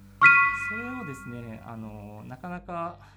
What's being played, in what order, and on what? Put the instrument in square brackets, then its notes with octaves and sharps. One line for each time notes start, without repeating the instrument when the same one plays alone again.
[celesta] C#6 F6 B6 D#7